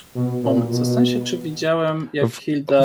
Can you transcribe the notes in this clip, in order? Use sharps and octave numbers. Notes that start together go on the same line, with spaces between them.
B2
A#2
B2